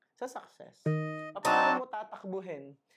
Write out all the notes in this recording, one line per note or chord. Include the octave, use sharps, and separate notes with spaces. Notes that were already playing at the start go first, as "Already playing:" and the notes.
D#3 D#5
F#3 C4 D4 D#4 A5